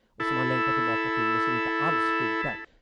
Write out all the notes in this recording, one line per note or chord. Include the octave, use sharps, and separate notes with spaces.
E4 A4